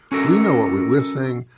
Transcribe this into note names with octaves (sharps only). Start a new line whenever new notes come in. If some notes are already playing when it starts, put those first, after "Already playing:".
C#4 F#4 A4 A#4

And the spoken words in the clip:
We know what we, we're saying.